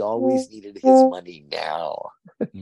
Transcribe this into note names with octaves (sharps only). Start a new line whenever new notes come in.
C4
C4